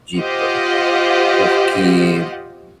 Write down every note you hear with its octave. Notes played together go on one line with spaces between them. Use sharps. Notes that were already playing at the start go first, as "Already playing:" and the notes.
F4 G4 C5 D#5 F#5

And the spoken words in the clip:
dita, porque,